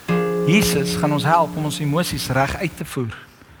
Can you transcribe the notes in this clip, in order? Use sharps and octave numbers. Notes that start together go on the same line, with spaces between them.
F3 D4 G#4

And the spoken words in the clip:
Jesus gaan ons help om ons emosies reg uit te voer.